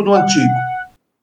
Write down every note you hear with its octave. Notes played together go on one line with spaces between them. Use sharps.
F#5